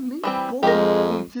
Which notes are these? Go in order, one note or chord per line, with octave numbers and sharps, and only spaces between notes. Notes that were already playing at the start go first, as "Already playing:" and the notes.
E3 G3 C4
F2 G#3 G4 A#4